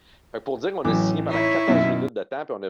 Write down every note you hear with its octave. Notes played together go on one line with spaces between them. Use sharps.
A1 E3 F#3 D6
D#4 E4 C#5
F#2 B2 D#3 E5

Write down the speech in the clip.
Fait que pour dire qu'on a signé pendant 14 minutes de temps, puis on a